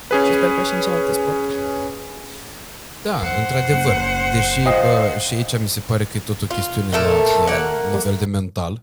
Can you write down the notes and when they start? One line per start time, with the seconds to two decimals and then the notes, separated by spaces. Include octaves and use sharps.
0.11 C#4 G#4 B4
3.22 F2 C5 F#5
3.73 F#1
4.66 F3 D#5 G5 D#6
6.51 F4
6.92 A#2 A3 A4 A#4
7.47 A#3 F#5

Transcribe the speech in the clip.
Și sper că și în celelalte sporturi. Da, într-adevăr. Deși uh, și aici mi se pare că e tot o chestiune la uh, da, nivel de mental.